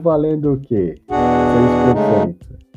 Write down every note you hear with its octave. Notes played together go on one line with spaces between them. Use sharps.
E2 B2 D4 F#4 G#4 F#5
C#3 G#3 A3 D#4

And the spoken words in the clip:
valendo o quê? 6%,